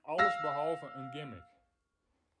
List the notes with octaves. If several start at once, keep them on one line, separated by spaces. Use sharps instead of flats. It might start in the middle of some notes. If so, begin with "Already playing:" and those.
F5 E6 A#6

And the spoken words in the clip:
alles behalve een gimmick.